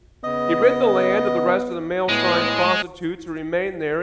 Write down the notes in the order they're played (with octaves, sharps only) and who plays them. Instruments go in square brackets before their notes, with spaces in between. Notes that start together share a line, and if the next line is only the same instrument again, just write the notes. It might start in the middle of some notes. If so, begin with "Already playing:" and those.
[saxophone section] C#3 D#5 [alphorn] B3
[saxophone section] A2 [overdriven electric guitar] G#3 [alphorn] B3